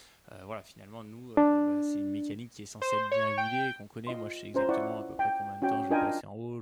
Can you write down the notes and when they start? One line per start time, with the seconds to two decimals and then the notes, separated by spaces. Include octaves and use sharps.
1.37 D4
2.82 C5
3.11 C#5
3.38 G5
4.07 F4 D#5 C6
4.54 C#4 F4 C5 A#5
4.69 E4 D5 F#5 C#6
5.19 G5
5.62 C#4 F#4 G5
5.90 D4 F4 A#4 D#5 G5 G#5